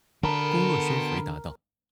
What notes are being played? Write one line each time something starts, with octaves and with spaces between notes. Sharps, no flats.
D3 F#4 A#4 B4 G5 A5 C6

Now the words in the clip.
龚若轩回答道。